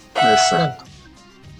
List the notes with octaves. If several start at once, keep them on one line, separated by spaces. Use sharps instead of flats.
E5 F#5